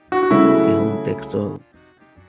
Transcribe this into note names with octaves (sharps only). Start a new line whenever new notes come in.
F#4
F#4
C#3 F#3 A3 E4